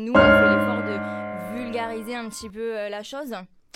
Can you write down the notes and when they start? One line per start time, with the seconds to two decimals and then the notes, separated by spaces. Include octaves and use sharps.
0.15 G#2 D4 C#5 C6 F6